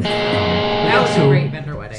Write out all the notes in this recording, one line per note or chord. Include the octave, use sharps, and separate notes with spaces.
A#2 G#3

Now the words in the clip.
That would Um, be great. but That yeah, was so, a great vendor wedding.